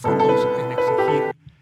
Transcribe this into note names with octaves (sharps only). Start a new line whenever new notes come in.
C2 B2 A4
A4
B4
B4
A4
G4
A4